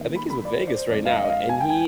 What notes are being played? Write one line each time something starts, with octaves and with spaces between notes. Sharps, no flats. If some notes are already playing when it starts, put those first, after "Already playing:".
Already playing: D#2 D#3 B3
B5
B5
D5
C5
D5
C5
F2 D3 G#3 D5
F5
D#5
D#5
F5
G#5
G5
G#5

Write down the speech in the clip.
I think he's with Vegas right now, and he